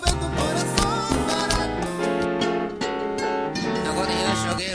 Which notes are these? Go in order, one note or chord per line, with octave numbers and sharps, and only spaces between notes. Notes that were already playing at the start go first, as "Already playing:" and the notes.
C3
F3 A#3 D#4
C3
F3 A#3 D#4
G3
B3 D#4 G#4
G3
B3 D#4 G#4
F3
A3 C#4 F4 G#4
F3
A3 C#4 F4 G#4
G#3
C#4 F#4 A4
G#3
C#4 F#4 A4
D#3
F#3 A3
D#3
F#3 A3
A2